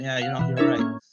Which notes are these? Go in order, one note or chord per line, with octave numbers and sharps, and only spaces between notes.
F5 F#5
B2 E3
D4 E4 A#4 C#5 E5 G#6
A2 A#3 C#4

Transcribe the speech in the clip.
Yeah, you're not. You're right.